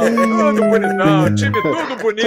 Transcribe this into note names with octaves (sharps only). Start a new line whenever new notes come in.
C#6
E5
F#5
D#3
G#2
C6